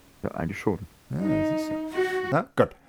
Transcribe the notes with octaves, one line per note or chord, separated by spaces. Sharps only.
D#4
F#4